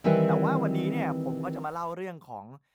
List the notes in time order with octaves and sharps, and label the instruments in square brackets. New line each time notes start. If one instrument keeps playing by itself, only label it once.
[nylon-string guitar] D#3 E3 G3 C4 E4 B4